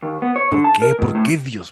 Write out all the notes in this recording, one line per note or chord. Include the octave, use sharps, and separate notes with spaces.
D#2
B3
C#5
D3
A5
A#4
C#2
A2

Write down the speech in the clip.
¿Por qué? ¿Por qué, Dios?